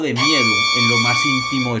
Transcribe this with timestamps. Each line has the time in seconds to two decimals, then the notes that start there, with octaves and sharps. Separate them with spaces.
0.17 C#6 D6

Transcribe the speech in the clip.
de miedo en lo más íntimo de